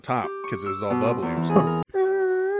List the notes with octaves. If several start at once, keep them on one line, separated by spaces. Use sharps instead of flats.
G4
C#6
E6
B2
C4
E2
E3
G#4
A#4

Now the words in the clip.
top because it was all bubbly. It was like